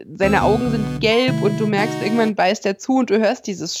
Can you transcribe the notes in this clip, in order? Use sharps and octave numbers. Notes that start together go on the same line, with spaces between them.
D#2 D#3 C4 E6
D2 B2 B3
B1 D3
C6
C3 D#3 A3 E4
D#4 F#4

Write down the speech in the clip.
seine Augen sind gelb und du merkst, irgendwann beißt er zu und du hörst dieses